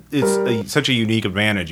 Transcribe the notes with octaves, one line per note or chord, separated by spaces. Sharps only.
G3 A#4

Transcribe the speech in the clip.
It's a, such a unique advantage.